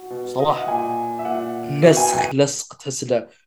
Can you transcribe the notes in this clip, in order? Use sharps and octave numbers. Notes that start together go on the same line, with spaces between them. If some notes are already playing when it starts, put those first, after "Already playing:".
Already playing: F#4
B2
D#5
E5
F#5
A#2 G#5
E5
A#2 F#5
B2 E5
G#5
G#5